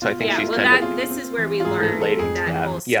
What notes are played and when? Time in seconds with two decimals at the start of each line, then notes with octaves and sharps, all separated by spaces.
0.02 B2 F4
0.19 E4
0.29 A3
0.37 F4
0.56 B2 F4
0.69 G#4
0.82 C4 F4
1.10 C4
1.38 E3
1.60 F4
1.65 G#2 G#4
1.83 A4
1.92 A3
2.01 A4
2.19 F2 G#4
2.46 E3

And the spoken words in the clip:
So I think yeah, she's well, kind that of this is where we learned relating that, that. whole Yeah.